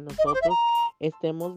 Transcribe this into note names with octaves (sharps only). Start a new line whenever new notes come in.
D#5
D6
C5
E5
A#5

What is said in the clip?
nosotros estemos